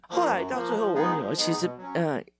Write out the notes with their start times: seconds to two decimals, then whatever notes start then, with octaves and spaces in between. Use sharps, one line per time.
0.11 F3 A#3
0.31 F#2
0.52 F3 A#3
0.74 F3
0.94 G#3 B3 D#4 G#4
1.16 F3
1.36 G#3 B3 D#4 G#4
1.57 B2
1.78 F#3 C#4